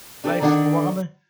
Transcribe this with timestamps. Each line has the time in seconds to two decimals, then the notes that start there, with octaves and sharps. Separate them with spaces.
0.24 D4 G4 A4
0.41 D3 D#3 D4 A4 F#5